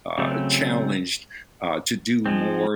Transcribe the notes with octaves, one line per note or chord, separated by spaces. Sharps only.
C#3 F#3 A3 C4
F3 G#3 C4